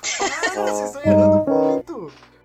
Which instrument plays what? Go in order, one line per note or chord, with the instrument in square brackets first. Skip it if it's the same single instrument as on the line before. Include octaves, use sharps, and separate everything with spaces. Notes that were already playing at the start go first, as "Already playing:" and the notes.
[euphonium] G#2
[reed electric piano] G2 G3 G#3 [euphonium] D#4
[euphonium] D#3 [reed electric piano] C#4 B4